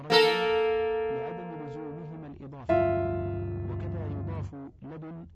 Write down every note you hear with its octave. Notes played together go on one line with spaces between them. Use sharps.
A#3 A4 A#4
D2 G2 F#3 F4 E5